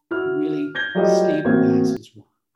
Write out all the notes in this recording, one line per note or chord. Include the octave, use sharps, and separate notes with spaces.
E4 F#4 F6
G6 G#6 A#6 G7
F#3 G3 A3 F4 G4 D#5
A1 A#3 C4 F#4 G#6